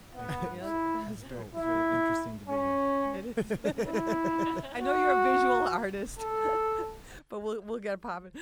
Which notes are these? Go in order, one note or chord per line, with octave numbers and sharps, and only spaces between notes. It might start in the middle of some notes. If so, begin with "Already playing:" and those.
B3
E4
E4
C#4
E4
F#4
A4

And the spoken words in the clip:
Thank you. Yeah. Lisa. It's very, it's very interesting to be here. It is. I know you're a visual artist. but we'll we'll get it popping.